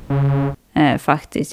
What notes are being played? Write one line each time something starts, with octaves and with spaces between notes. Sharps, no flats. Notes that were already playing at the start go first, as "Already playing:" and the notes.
C#3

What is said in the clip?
Eh, faktiskt.